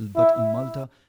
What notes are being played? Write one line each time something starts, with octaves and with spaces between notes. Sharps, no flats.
E4